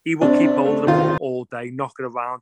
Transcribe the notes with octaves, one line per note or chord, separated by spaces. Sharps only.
C3 D4
C3
A3
D#3 F4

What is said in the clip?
He will keep hold of the ball all day, knock it around.